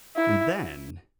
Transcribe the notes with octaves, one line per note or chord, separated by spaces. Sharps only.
E4